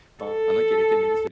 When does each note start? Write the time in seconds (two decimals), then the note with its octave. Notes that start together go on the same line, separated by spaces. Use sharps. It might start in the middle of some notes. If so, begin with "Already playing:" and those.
0.24 A4